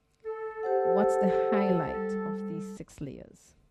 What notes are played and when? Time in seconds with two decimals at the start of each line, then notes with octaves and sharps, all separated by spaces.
0.24 A4
0.63 G4 C5 F#5
1.94 G3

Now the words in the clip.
What's the highlight of these six layers?